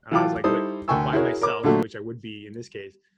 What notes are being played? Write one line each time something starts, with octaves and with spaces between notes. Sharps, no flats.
E3 F#3 F4 G5 A5 D6
G3 D#4 E4 A4 C5 D#6
D2 A#4 G5 G#5 C#6 E6
E4 F#4 G#4 A#4 C#5
A#4 C#5 D6
A#2 D3 F#3 A3